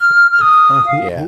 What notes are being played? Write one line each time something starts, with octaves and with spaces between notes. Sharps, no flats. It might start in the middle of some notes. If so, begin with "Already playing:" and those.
Already playing: F6
F6
D#6
F5